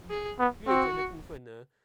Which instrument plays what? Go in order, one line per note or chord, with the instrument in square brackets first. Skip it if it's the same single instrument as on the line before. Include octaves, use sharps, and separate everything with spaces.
[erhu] G#4
[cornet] B3
[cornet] C4 [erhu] F#4